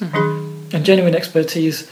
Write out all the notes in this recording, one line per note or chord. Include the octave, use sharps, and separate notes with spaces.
D#3 F#3 D4 G#4 B5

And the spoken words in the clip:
Mm-hmm. And genuine expertise,